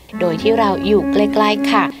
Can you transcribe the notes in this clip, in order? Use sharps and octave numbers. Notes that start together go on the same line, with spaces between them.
A3
C#4
C#4
C#4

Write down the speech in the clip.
โดยที่เราอยู่ใกล้ๆค่ะ